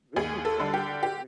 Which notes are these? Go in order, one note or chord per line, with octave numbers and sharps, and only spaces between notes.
D#2 G#4
A4
D3 G3
G4
G4